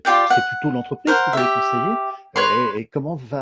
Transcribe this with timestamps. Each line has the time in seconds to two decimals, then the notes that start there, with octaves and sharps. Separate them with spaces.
0.05 F4 G4 D5 G5
0.30 F#5
1.07 A#4 C5 F#5
1.33 G4 E5
2.36 B4 C#5 B5 C6